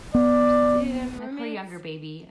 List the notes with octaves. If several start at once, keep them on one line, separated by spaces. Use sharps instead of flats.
B3 D5